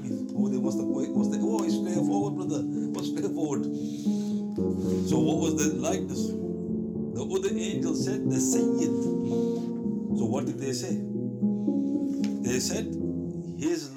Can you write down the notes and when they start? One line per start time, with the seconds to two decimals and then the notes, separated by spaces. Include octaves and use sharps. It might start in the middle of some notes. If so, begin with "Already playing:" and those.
Already playing: G#3
0.10 C4
0.37 G#3
0.64 E4
0.89 C4
1.16 G#3
1.42 E4
1.69 G#3
1.95 D3
2.21 D3
2.47 D3
2.74 A3
3.00 D3
3.26 D3
3.52 A3
3.79 A3
4.05 G#3
4.31 G#3
4.58 F#2
4.84 F#2
5.10 D#3
5.36 F#2
5.63 F#2
5.89 F#2
6.15 A3
6.42 F3
6.68 D2
6.95 D2
7.21 D2
7.48 A3
7.73 C3
8.00 C3
8.25 C3
8.52 A#3
8.79 A#3
9.05 F3
9.31 A#3
9.57 A#3
9.83 C#2
10.10 C#2
10.37 B2
10.62 B2
10.89 G#3
11.15 B2
11.42 G#3
11.67 C#4
11.94 C#4
12.20 G#3
12.46 F2
12.72 E3
12.99 F2
13.25 F2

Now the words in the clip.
mean? Oh, what's the, what's the, oh, it's straightforward, brother. What's straightforward? So what was the likeness? The other angel said, the Sayyid. So what did they say? They said, his